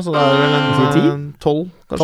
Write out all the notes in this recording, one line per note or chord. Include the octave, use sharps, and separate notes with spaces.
C4 D4 F4 A4 C5 F5